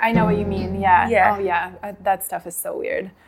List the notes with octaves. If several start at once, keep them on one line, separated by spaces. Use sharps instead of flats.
F1 F3 G#3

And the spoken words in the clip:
I, know what you mean yeah Yeah. oh yeah I, that stuff is so weird